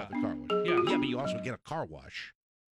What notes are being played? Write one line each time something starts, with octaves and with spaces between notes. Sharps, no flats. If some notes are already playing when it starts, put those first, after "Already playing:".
B3 D4
F#3 G#4
F4
F#4
B3 D4 G4
F#3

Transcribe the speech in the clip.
bought the car wash. Yeah. Yeah, but you also get a car wash.